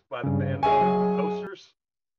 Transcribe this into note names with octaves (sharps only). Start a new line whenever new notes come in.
G2 C#3
G#4 D#5 E5 G#5 C#6
F#3